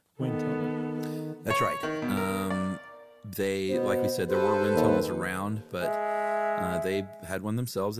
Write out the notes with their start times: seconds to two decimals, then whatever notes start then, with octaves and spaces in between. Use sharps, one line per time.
0.20 D#3 B3 A4
1.50 C#5
1.83 D#3
2.02 B2
2.17 A#4
2.50 D5
3.69 B2 B3 C5
4.29 G4 A4 B4 C5
4.75 D#2
5.81 G#3 E5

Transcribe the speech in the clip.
wind tunnel. That's right. Um, they, like we said, there were wind tunnels around, but uh, they had one themselves.